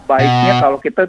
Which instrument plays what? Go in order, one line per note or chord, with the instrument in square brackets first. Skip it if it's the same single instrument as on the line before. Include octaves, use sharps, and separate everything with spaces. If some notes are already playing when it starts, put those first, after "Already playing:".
[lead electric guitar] B2 [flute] F#5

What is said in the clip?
baiknya kalau kita